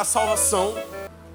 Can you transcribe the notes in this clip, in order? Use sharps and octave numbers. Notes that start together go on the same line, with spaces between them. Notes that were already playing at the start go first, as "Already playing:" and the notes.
F#5
E5
C#4 B4 D5
C#5 E5
C#4
C#5 E5
G3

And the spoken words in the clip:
à salvação.